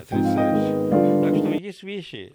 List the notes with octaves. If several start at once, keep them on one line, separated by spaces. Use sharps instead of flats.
G#2 F3 C4 D#4 G5
F5
D#5 G5
D#3 G#3 B3
D3 G3 B3 D4 F4 D5 F5
D#3 G#3 D4